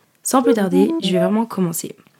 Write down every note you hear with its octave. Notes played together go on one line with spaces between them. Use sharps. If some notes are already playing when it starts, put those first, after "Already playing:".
A#4
G#3
C#4
E4
G3
E5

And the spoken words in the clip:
Sans plus tarder, je vais vraiment commencer.